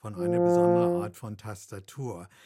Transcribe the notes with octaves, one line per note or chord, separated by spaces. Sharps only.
F3